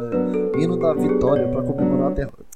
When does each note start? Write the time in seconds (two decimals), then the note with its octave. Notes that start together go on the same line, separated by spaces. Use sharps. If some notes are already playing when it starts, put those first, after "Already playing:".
Already playing: A#4
0.12 F#3 B3 D4 B4
0.34 A4
0.54 B2 G4
0.81 G4
0.95 F#3 B3 D4
1.04 G4
1.09 G#4
1.27 D5
1.36 B2 C#5
1.78 F#3 B3 D4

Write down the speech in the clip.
É hino da vitória pra comemorar a derrota.